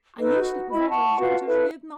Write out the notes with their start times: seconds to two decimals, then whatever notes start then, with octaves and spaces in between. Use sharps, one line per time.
0.19 D#4 A4 B4 D#5
0.38 F#4
0.72 E4 D#5 B5
0.89 F#5 A5 C#6
1.20 F4 F#4 B4 F5
1.46 E4 A4 B4 E5